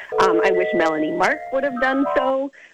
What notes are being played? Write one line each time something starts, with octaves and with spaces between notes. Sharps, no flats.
A4 B4 D#5 F#5
D#5 B6
F5 A#6 C7
D#6 E6 G6
D5 E5 F#5 B5 C6